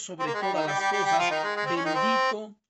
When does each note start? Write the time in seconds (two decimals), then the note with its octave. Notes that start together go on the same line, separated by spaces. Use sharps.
0.20 C4
0.26 A#3
0.34 G#3
0.41 G3
0.54 D#3 D#4
0.67 G3 G4
0.79 G3 G4
0.92 G3 G4
1.05 G3 G4
1.19 F3 F4
1.30 D#3 D#4
1.44 G#3
1.56 G#3
1.66 C4
1.76 C#4
1.85 D#3 D#4
1.95 C4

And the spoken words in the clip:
sobre todas las cosas, bendito